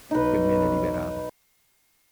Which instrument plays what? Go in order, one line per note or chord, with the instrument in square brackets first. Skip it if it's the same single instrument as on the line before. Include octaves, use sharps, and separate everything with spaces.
[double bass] B1 [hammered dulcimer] D#4 B4